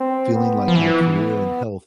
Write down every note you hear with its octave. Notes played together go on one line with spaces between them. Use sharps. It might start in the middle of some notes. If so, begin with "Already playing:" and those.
Already playing: C4
B3
F3
E3 B3